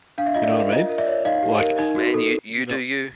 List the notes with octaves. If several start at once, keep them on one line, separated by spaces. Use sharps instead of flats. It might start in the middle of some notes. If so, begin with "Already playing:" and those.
D4 F5
E5
F4 D#5
D5 E5
A#4
F4 D#5
A#4
D5 E5
C#5
D#4 D#5 F5
G4
A#4
D#4
F#4
A4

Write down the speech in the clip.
You know what I mean? Like Man, you, you do you.